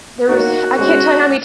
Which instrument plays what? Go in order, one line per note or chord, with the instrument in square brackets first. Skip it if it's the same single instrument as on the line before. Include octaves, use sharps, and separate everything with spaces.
[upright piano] A#3 D#4 A#4 C#5 [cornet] F#4
[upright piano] G#3 C#4 G#4 C5 [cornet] F#4